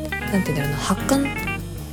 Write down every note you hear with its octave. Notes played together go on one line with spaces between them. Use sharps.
G4
B2 G#3 B3 G#4
A#4
B4
G#4
D#3 F#3 A#3
G#4
A4
G4